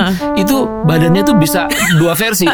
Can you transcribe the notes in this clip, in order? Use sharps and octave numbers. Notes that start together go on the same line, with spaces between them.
D4
A3
B3
D4
D4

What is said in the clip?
Uh. itu badannya tuh bisa dua versi.